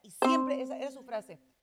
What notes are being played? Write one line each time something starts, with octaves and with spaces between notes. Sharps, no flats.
C4 C5